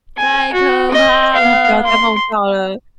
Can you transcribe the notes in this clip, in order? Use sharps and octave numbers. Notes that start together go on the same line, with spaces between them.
G#5
F#4
D#5
F5
C6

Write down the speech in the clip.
太可怕了。啊、不要再梦到了。